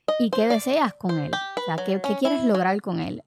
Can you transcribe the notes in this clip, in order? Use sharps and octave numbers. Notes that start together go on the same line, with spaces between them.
D#5
C5
D5
C5
G4
B4
F#3
C#4
E4
F#3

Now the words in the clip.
y qué deseas con él. O sea, qué, quieres lograr con él.